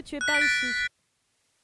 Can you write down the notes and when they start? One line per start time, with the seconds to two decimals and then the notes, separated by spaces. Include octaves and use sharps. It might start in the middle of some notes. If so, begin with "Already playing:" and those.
0.21 F#6
0.28 B6
0.35 D7
0.41 A6